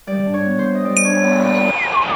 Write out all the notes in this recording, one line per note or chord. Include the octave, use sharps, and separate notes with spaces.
G3 D5
D4
C#5
B3
C5
A#2
D#5
G3 D5
D4 C#5
B3 D5
A#2 D5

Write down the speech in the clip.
Mhm.